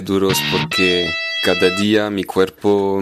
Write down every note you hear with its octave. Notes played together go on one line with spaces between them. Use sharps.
D2 A#5
E5